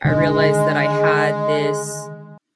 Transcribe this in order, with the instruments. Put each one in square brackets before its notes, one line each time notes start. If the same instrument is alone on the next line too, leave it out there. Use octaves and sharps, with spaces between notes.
[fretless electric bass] D3 D#3 D4 [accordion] G#3